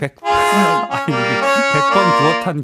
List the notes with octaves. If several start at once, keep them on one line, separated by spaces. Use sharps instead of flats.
F4 G#4
C#4
G3 A#3
C#4 C#5
A#3 F4 D5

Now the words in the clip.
백- 백, 아 이게 100번 구워탄